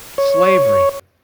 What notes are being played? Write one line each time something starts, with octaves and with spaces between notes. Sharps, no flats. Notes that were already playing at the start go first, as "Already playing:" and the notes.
C#5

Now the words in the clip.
slavery,